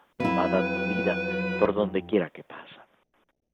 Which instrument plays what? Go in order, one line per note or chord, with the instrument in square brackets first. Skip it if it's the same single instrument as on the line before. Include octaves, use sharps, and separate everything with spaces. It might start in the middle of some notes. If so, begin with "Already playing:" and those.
[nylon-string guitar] F2 E4 [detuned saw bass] F#3 [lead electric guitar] B4